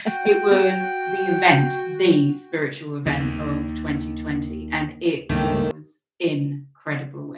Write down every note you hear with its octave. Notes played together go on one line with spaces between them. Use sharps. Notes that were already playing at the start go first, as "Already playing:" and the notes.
F#4 G5
D#2
C#2 G2 D#3 A3 A#3 G4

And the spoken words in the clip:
it was the event, the spiritual event of 2020, and it was incredible.